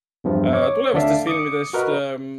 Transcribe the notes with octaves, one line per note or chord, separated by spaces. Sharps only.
E2 G2 F3
C#5 D6
D2 D3 D4 D5 E5 F5
D6 D#6 C#7
F#4 A#4 B4 D#5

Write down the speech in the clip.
äh,. tulevastest filmidest äh,